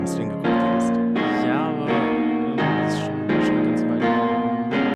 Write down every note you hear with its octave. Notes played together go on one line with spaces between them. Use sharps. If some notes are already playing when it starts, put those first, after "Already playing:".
Already playing: C#2 C#3 F3 G#3
A#2 F3 A#3 C#4 F4
B1 B2 G#3 D#4 F#4
B2 A#3 D#4 F#4
G#2 D#3 G#3 D#4 F#4
A#2 F3 G#3 D#4
B2 A#3 F4
B2 G#3 C#4